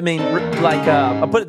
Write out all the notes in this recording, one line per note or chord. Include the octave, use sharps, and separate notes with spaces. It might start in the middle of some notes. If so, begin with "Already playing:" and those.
C4 D4 D#4 A4
E2 A#3
C#2 D3 G3 A3 G4
C#4 D#4 F#5
G#2 C#3 G3 B4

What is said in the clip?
mean, r- like uh, I put it